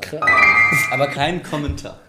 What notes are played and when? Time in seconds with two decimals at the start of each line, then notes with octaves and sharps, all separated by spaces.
0.22 D#6
0.27 B6
0.32 D6
0.37 D7
0.42 C7